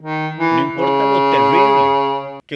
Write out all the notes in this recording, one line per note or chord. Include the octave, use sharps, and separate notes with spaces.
D#3
E3
C#3